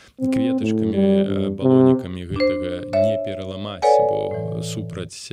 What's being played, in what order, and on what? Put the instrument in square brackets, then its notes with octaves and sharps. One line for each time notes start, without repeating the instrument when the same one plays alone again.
[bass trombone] C4
A2
G3
G2
C3
[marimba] D4 C5
C#5 E5
A4 B4 C#5 D5 F#5 G#5
A2 E3